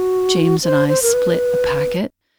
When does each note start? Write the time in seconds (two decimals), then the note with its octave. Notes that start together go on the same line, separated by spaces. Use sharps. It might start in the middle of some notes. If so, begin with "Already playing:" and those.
Already playing: F#4
0.63 C5
0.88 C5
1.02 A#4
1.13 B4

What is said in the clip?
James and I split a packet